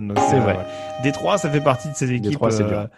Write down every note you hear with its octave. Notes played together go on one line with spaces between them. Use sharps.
G2 C#3 C#4 F4 D#5 G5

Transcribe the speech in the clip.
Donc c'est euh, vrai. Voilà. Détroit, ça fait partie de ces équipes. Détroit,